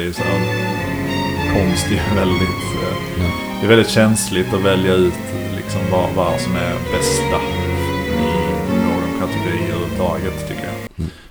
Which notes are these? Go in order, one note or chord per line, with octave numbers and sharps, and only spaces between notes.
A2 F#3 B3 D4 A5
G1 F#2 C#3 F3
A#5
G1 F2 D3 F3 A5
G#5
G1 F2 C#3 F#3 A#5
C#6
G#1 F#2 C#3 F3 C6
A#2 G3 C4 D#4 C#6
G5
A#1 A#2 G3 G#5
A5
B1 B2 G3 C4 D#4 G#5
G2 E3 A3 C4 E5
D#5
G#1 G#2 D#3 G#3 C#4 C5
B1 A#2 F#3 B3 C#5
C5
D2 C#3 F#3 A#3 B4
A#4
F2 C#3 F#3 A#4
B4
D#2 C#3 F#3 A#3
A#2 G3 A#3 C#4 A4
G#1 G#2 E3 A3 A#4
C5
D#2 D#3 G3
D5
G#2 F3 A#3 C#4 F5